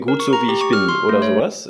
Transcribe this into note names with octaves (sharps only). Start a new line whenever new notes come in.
A#4
C#6
A#5
G4
C#6
F6
C6
A3
C#5